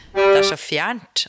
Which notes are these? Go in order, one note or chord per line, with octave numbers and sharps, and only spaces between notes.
G3